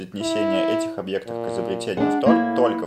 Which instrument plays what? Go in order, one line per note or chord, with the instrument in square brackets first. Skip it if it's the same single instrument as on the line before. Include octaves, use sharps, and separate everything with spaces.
[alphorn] E4
A#2
[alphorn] G#3 [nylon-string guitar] D4 F#5
[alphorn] A2 [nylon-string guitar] A#3 E4